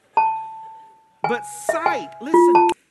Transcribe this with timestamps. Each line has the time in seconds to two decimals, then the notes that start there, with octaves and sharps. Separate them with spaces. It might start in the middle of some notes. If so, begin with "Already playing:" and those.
0.17 A5
1.24 G#5
1.69 E5
1.86 G#5
2.34 F4
2.55 A5